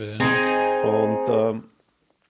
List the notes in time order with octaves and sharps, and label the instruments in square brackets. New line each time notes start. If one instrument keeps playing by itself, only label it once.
[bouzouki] C4 D#4 G#4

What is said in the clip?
Willen, ne? Und ähm,